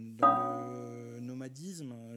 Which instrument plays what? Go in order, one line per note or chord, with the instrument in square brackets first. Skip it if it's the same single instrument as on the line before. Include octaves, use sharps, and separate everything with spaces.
[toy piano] C#4 D4 C#5 F5 B5 D#6